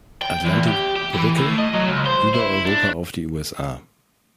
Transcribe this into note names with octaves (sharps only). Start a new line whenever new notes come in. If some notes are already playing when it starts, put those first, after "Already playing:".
G5
E2
G4
G4
E3
A2
D#5
F#3
C#2
C5
E4
D4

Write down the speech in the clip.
Atlantikbrücke über Europa auf die USA,